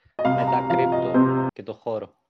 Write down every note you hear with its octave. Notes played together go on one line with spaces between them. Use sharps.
D#5
C2 F5
A#5
F3 F5
D#5
C3 C5